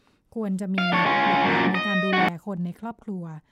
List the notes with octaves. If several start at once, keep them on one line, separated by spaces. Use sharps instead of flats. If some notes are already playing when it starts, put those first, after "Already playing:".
F5
D4 C#5
C#4 F4
F#2 A#2
D#5
G#2 F#4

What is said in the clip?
ควรจะมีบทบาทในการดูแลคนในครอบครัว